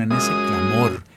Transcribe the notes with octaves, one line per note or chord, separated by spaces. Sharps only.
F#2 G#3 D#6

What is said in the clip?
en ese clamor.